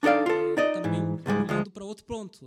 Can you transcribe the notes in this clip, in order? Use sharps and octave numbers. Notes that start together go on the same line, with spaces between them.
D4 D#4 A4 D5 F5
F4 A4
D#4 D5 D#5
G#2 E3
C#2 G#2 G3 G#3
D2 F3 G#3